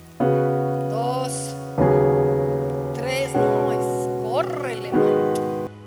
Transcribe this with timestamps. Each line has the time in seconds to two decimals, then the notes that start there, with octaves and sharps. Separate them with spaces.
0.20 C#3 B3 F#4
1.78 D#2 C#3 F#3 B3 G#4
3.34 B2 G#3 C#4 F#4
4.92 D#3 G#3 B3 F#4